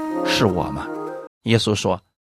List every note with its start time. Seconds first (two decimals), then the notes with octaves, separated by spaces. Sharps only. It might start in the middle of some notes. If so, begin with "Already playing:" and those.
Already playing: D#4
0.11 C#3 F3
0.47 F4
0.51 D#4
0.84 D#3 F4
0.95 G#4
1.08 C5